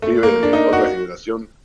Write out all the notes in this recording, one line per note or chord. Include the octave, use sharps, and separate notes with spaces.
A3
A#3
D4
D#4
F#4